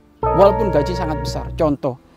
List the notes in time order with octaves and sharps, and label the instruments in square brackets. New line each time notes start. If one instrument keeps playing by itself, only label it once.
[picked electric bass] B1 [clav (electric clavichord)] A4 D#5 [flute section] A#4 C#5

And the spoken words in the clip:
Walaupun gaji sangat besar. Contoh,